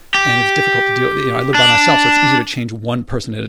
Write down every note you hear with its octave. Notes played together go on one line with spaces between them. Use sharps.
G4
D4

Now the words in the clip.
and it's difficult to deal. You know, I live by myself, so it's easier to change one person at a